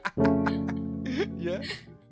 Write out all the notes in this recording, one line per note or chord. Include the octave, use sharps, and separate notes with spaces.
F2 C#3 F3 A3 C#4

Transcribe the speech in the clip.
¿Ya?